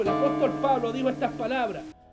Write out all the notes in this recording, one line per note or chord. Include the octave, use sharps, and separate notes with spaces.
D3 G#3 D#4 E5 F5 D6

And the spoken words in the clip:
el apóstol Pablo dijo estas palabras.